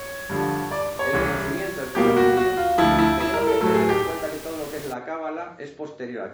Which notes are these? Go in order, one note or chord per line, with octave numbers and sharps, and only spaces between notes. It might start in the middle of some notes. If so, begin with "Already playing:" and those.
Already playing: C#5
G2 D3 F3
D5
C#5
C2 C3 E3
B2 G3 A#3 G4
F#4
F#4
F4
D2 D3 F3 E4
E4
E4
A#4
A4
A2 F#3 A3 A4
G#4
G4